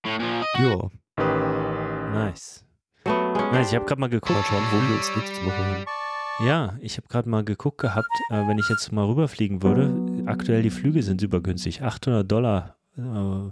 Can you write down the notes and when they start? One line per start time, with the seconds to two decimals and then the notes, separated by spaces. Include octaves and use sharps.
0.05 A2
0.19 A#2 F3
0.42 D#5
0.54 F#4
1.17 A1 D#3 C#4 G4 B4 D#6
3.06 F#3 A3 B3
3.35 G#3 C#4
3.53 D4 G4 C5 D5
4.26 G3 C#5 A5 E6
5.48 D5 F#5
5.87 D5 A5 C#6
7.80 F6
7.95 F6
8.09 A#5
8.31 G#5
8.59 F6
9.65 F#3 B3